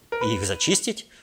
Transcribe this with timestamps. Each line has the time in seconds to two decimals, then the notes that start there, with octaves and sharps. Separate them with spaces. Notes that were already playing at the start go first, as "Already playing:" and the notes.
0.12 A#4
0.21 B4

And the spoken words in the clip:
и их зачистить.